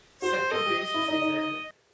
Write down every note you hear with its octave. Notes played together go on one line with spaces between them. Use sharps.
F#4 C5
G4
A4 D#5
G4
D#5
E4
D#4 D#5
D#4
D#5